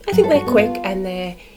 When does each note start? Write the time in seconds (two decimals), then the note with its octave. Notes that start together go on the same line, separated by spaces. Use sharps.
0.12 F#3
0.24 A4
0.35 F#4
0.46 B3
0.58 F4